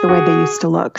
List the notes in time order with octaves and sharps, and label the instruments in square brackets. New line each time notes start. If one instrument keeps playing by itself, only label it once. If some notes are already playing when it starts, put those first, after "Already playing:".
Already playing: [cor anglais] G#4
[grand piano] F#4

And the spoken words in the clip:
the way they used to look.